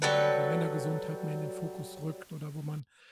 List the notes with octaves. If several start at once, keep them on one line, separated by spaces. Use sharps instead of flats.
F#3 G3 A4 B4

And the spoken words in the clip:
man die Männergesundheit mehr in den Fokus rückt oder wo man